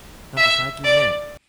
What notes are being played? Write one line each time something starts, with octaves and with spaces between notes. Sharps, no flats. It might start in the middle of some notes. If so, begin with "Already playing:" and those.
E5
D5